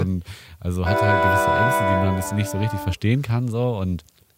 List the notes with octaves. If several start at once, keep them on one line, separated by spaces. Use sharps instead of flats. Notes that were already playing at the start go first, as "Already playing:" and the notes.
G3 E4 B4 F#5
D4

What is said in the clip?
und also hatte halt gewisse Ängste, die man nicht so richtig verstehen kann, so und